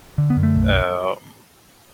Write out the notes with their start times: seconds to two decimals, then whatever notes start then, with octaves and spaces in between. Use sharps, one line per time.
0.18 D3
0.30 B3
0.37 F#2
0.43 A3
0.55 B1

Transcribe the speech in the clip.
eh,